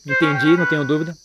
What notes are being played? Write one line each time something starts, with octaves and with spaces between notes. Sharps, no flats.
C5
C#4
G5
C#4
B4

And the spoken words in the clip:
Entendi, não tenho dúvida.